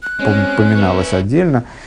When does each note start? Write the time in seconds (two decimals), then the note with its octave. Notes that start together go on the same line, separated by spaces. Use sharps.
0.03 F#6
0.19 G#3 C4 C#4
0.75 C#4 E4 B4